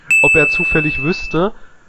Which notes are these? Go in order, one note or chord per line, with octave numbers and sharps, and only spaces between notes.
E7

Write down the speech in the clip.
ob er zufällig wüsste,